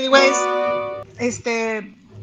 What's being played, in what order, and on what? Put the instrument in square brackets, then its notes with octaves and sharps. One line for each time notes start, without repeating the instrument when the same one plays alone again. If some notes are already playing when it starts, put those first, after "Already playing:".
[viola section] B3 F#4 D5